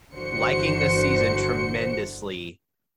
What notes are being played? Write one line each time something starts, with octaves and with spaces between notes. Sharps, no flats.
G1 D3 E3 F#4 C5 C#7